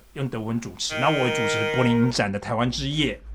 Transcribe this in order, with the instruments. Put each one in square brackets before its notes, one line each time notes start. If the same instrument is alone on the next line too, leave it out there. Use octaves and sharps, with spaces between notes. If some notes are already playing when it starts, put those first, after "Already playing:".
[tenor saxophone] D#3
[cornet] A#4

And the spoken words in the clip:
用德文主持，那我也主持柏林影展的台湾之夜，